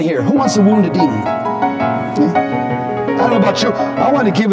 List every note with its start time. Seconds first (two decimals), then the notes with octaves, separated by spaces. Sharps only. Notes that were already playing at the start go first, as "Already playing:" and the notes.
0.18 C#4
0.36 A#2
0.44 D#5 F#5
0.54 A#2
0.72 G#3 F#5 A#5
0.90 C#4
0.99 F#5 A#5
1.08 A#2
1.26 A#2 E5 G#5
1.45 G#3 G#5 B5
1.62 C#4 F#5 A#5
1.80 A#2 E5 G#5
1.99 A#2
2.17 G#3
2.35 C#4 D#5 F#5
2.52 B2
2.70 B2
2.89 G#3
2.97 G#4
3.07 C#4 A#4
3.19 B4
3.25 B2
3.31 C#5
3.43 B2 B4 D#5
3.61 G#3 C#5 E5
3.75 E5
3.79 C#4 D#5 F#5
3.97 B2 C#5 E5
4.16 B2